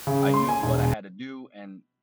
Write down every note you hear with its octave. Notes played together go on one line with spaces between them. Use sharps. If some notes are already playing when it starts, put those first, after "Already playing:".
C#3
C6
G#5
E1